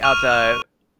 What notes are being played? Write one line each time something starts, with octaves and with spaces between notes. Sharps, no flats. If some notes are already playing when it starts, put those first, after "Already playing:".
C#6 F6 D#7 F7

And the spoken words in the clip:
of the